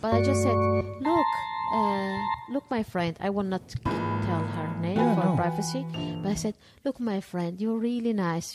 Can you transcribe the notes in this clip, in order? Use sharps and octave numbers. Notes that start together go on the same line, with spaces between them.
G2 A3 F#4 D5 C#6
A5 A#5 C6
G#1 G#2 E3 F3 G#3 A#3 B5
E3 F4 F#4 B4 G5 G#5
A#1 G2 D3 F7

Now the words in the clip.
But I just said, look, uh, look, my friend. I will not k- tell her name Yeah, for no. privacy. But I said, look, my friend, you're really nice.